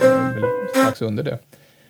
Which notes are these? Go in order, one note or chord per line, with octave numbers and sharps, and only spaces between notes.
C4 C5
B4
C4